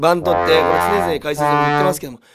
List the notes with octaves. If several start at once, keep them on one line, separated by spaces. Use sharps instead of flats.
F2
D3